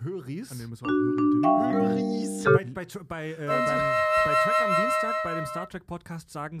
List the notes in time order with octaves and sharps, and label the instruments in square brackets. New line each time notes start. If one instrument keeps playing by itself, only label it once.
[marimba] D4 F#4
D4
E5 F5 G5 C#6
G3 A#4
A#2 C#3 G4 A4
[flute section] D#5 C6 E6